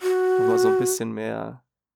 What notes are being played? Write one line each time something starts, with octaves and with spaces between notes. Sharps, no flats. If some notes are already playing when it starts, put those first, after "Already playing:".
F#4